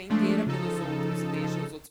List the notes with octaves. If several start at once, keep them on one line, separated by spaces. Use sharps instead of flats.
F3 G#3 A3 D4
C#3 F3 D#4 A4